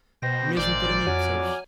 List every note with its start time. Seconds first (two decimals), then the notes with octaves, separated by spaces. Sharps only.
0.22 B2 C5 G5 A#6
0.57 G#1 A#2 C5 D5
1.07 F2 F#3 G#5 F6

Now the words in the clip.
mesmo para mim, percebes?